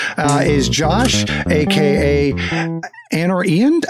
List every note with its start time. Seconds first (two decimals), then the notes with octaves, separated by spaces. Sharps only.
0.24 C#3
0.47 B1
0.84 C2
1.13 G#2
1.29 D2
1.46 F2
1.67 G3
1.98 D#2
2.32 F2
2.52 E3